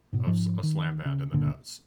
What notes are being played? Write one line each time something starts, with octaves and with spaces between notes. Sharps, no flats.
G#2 B2
G#2 F3
D#3
C#3
G1 C#2 A#2 D3